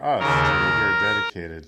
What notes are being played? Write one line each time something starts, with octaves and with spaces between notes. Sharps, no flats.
D#2 C#3 A#4